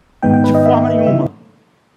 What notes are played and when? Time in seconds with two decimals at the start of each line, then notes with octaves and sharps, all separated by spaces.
0.23 G#2 D#3 G#3 B3 D#4 G5
0.33 G5
0.44 B4
0.54 D#5
0.65 E5
1.07 C#3 G3 B3 E4 E5